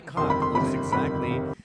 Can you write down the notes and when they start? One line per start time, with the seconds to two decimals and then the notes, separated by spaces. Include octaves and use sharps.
0.17 G1 F2 C3 D#3 C6
0.30 B5
0.42 C6
0.55 G1 F2 C3 D#3 B5
0.92 G1 F2 C3 D#3 B5
1.31 C3 D#3